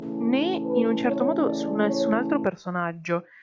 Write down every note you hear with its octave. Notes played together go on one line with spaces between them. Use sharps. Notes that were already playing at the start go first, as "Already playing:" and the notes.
Already playing: C#3 E3 A3
B4
C#5
D5
C#5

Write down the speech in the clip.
né in un certo modo su nessun altro personaggio.